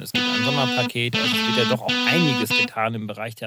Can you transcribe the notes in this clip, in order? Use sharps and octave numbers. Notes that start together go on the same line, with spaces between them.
B3
A3
B3
A3
B3
B3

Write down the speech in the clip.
es gibt ein Sommerpaket, also es wird ja doch auch einiges getan im Bereich der